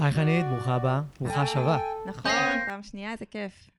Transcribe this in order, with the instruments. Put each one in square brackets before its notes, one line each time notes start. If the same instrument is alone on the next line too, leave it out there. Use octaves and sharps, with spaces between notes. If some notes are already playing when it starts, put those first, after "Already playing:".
[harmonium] F#4 D5
[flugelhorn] A4 [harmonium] G5 G#5
[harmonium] A#3 C5 G5 [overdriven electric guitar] C#4 [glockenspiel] G6 A#6 C7